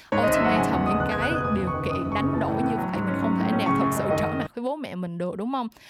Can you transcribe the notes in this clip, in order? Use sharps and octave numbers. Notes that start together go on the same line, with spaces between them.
G#2 C#5
D#5
G#1
E5
F#3 F#5
C#3 G#5
E2 F#5
G#3 D#6
E2 F#6
G#6
F#1
F#6
B2 D#6
E2 D#6
F#1
C#6
D#3
F#2 D#6
F#1
C#6
C#3
E3 A5
A2
B3
F#3
G#2
C#4
F#3
A2
C#4
C#3 C#6
F#2
G#3
D#3 D#5